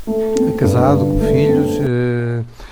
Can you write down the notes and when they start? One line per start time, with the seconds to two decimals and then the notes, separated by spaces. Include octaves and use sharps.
0.07 A3
0.35 C4
0.64 G2
0.92 D3
1.21 A3
1.49 C4